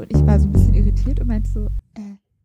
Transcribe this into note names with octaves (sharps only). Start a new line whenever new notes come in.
D2
F#1